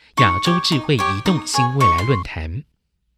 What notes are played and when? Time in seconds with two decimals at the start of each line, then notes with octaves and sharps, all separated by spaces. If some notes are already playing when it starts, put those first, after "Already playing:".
0.17 D#4 C#6
0.45 G4 C#5
0.72 D#4
0.99 G4 C#5
1.26 D#4 D#6
1.54 G#4 C#5
1.80 D#4 C#6
1.98 C6